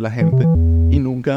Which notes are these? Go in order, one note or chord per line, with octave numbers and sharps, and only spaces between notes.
E3
C3
E3
E2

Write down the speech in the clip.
la gente. Y nunca